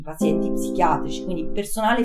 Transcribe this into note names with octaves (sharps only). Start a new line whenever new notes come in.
G#3 C4 E4 G4 C5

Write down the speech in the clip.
pazienti psichiatrici, quindi personale